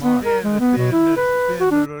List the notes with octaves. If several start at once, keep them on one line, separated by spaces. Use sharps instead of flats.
B3
A#4
G#3
B3
B2
E4
B4
F#4
D4